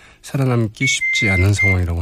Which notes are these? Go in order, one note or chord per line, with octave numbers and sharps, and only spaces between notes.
C#7
C7
C7